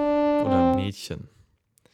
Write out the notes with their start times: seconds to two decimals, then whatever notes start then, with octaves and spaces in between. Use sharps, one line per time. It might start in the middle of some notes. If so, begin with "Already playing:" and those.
Already playing: D4
0.45 C4